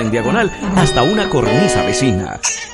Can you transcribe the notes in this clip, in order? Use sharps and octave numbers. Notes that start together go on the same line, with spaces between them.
A5
F#4 G4 D#5 D#6
B3 D4 G#4 A4 D#5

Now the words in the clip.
en diagonal hasta una cornisa vecina.